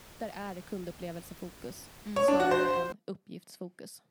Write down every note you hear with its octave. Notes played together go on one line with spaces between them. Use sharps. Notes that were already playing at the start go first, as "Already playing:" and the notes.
C#5
D4
F#4
C5